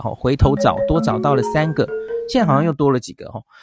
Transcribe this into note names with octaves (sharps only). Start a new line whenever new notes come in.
G#3
C#5
C#5
A3
F#4
G#4
A#5
B4
A4
A#4
G#3
C4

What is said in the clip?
哈，回头找多找到了三个，现在好像又多了几个哈。